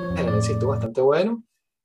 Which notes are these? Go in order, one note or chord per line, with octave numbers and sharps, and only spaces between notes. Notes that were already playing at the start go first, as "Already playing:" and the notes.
Already playing: F3 C#5
F2
A2 D5